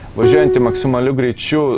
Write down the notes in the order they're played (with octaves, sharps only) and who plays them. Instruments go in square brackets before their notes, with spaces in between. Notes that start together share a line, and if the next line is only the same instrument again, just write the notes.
[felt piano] F#4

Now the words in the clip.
važiuojantį maksimaliu greičiu